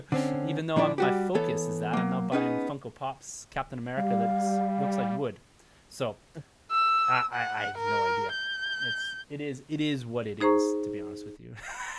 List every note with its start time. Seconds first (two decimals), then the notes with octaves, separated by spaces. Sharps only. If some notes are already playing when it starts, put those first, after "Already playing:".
0.12 D3 C4 C#4
0.76 A#2 F3 D4 E4 B4 D5
0.98 G3 F#4 G4
1.35 E3 B3 A4 C#5
1.93 F#3 A#3
2.32 B3 C#4 D#4 G#4
3.97 G3 F5
6.71 E6
7.34 F#5
7.78 A#4
8.32 G6
10.40 D#4 G#4 C5 A#5 C#6